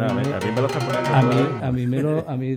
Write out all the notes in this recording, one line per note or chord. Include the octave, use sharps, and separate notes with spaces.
A#2 F#4
A#2 G#4
A#2 A#4
C3 G#4
G#4
C3
F4
F#3 D#4
C#3 D#4
F#3
F4
C#3 F#4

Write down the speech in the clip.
Ah, a, mí me, lo está poniendo a mí, a mí me lo, a mí